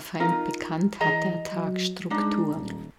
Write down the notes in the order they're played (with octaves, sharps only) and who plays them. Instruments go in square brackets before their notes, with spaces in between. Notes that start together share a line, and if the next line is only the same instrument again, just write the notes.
[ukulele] D#4 F4 A#4
[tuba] E3 [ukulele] G#4 D#5 A#5
[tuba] F#3
[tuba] G#3 [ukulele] D4 D#4
[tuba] D#1